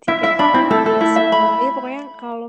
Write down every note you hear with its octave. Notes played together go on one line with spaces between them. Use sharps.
E4 E5
E4 E5
D4 B5
C4 E4
A3 A4
A3 A4
E4
E5
B5